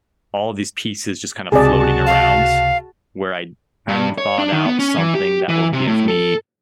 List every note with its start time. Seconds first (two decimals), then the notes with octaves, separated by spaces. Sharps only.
1.52 C#2 C3 F#4 G#4 D5 A5
2.07 F5
3.88 G2
4.18 C#5
4.38 D4
4.52 D#3
4.65 B3
4.79 C#4
4.97 E3
5.15 G4
5.49 E3
5.73 C3
5.88 A2
6.08 A4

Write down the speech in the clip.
all these pieces just kind of floating around where I hadn't thought out something that will give me